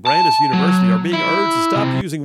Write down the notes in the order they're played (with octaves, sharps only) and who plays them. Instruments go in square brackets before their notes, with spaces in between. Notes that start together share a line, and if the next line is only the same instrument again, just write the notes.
[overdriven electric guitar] A5
F#3
E4
C3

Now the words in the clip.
Brandeis University are being urged to stop using